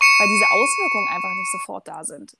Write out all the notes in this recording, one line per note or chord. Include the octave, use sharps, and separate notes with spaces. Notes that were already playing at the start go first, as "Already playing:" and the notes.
C#6 C#7 E7